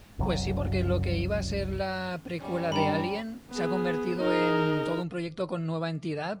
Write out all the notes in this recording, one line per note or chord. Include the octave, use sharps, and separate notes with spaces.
F#1 C2 F#2 F#3
F#2 G3 C#4
G2 G5 A#5 B5
B3 G#4
D#4 G#4 A#4 D#5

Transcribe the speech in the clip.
Pues sí, porque lo que iba a ser la precuela de Alien se ha convertido en todo un proyecto con nueva entidad.